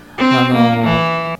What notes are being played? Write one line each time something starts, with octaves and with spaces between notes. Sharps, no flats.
C4
A#3
E3